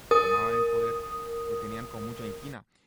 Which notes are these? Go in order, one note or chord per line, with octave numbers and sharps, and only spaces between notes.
A#4 D#6